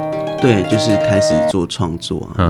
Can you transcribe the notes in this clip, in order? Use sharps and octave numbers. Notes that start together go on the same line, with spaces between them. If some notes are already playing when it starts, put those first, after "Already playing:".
Already playing: D#3 G5
G3
G#5
D#3 G5
G#5
F5
D#3 G5
D#5 F5
D#3
D#5
A#3